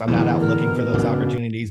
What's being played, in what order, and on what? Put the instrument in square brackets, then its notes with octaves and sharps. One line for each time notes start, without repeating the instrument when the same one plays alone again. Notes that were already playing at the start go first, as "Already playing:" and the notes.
[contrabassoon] E2 [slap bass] D3 E3 A3
[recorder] A#4
[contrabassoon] B2
[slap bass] C#3 D4